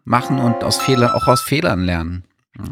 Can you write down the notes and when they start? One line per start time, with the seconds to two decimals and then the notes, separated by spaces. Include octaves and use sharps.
0.17 C4 C#4 F4
0.79 E6